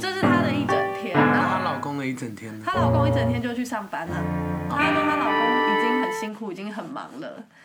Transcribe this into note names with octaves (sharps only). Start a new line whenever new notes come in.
E2 G#2 B2 D4
G4 D5 C#6 A6
G#2 B2 D3
F2 A#2 C#3 A#3
F2 D3
D4 D#4 G4
A4 B5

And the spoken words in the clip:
这是他的一整天。然后那她老公的一整天呢？她老公一整天就去上班呢。她说她老公已经很辛苦，已经很忙了，